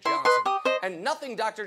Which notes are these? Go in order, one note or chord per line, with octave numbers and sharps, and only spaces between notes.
E4 C6
B4 D#5 C6
G4 D#6
C5 D#5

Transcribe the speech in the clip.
Johnson. And nothing Dr.